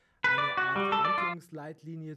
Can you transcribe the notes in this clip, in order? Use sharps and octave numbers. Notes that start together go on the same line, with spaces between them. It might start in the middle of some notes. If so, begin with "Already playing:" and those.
B4
D5
F#4
G3
A4
D5
F4